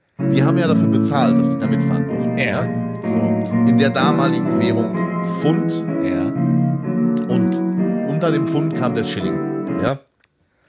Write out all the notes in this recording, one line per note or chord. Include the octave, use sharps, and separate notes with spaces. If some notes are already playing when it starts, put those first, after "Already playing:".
C#3 F#3 A3 C#4 E4
A2 E3 A3 C#4 E4
C#3 F3 A#3 C#4
C#3 F3 A3 C4
B2 G3 A#3 D#4
A#2 F3 G#3
A2 F#3 A#3 D#4
A#2 F#3 A#3
C3 E3 G3 B3 D4
A2 F#3 B3 E4
F3 G#3 C4
E3 G#3 B3
D#3 G#3 C#4 E4
C#3 F3 A#3 D#4
D3 F#3 A#3
F#3 B3 E4
D#3 G3 A#3 D#4
E3 G#3 C4 E4
D3 F#3 A#3
D3 G3 B3 E4
C3 F3 G#3 C#4 E4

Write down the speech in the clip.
die haben ja dafür bezahlt, dass die da mitfahren durften. Ja. So. In der damaligen Währung Pfund Ja. und unter dem Pfund kam der Schilling. Ja.